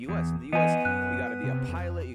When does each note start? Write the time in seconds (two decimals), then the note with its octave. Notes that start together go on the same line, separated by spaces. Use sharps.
0.09 E2
0.53 E3 B3 D#5 G#5
0.85 F#2 F#6
1.44 C3
1.69 F2